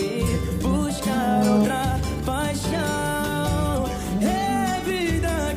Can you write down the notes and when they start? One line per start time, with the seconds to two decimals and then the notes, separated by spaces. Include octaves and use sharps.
0.15 F#3
0.24 E3
0.64 F#3
1.03 G#3
1.12 A#3
1.23 G#3
2.61 E3
2.73 F#3
2.85 E3
3.00 D#3
3.30 D#3
3.39 E3
4.09 F#3
4.17 G#3
4.47 B3
4.57 A#3